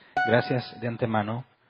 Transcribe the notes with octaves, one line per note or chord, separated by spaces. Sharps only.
F#5